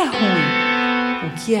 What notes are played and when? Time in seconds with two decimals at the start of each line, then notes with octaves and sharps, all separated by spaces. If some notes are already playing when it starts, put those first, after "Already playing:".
0.14 B3 C4 F#4 A4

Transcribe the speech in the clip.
é ruim? O que é